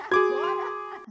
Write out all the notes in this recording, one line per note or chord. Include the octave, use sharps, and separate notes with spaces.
F#4 G#4 D6 G#6
C6